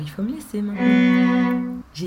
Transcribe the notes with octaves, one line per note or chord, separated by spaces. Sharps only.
F#3 B3